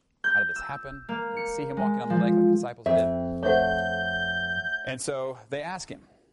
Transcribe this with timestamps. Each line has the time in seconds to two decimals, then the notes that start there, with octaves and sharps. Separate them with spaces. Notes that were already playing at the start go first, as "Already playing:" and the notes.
0.24 G6
0.56 E6
1.09 A#3
1.37 C#7
1.77 G#3
2.10 F3
2.86 F2 C4 E5
3.43 A3 C5 C#5 E5 F#5 G6